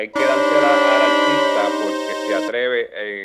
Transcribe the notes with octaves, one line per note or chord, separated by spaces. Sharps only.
D4 D#4 G4 C5 C#5 B5